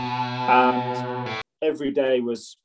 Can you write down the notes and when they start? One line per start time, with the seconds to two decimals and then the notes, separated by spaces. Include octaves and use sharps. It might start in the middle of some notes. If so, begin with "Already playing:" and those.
Already playing: B2
1.26 A2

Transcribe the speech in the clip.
And every day was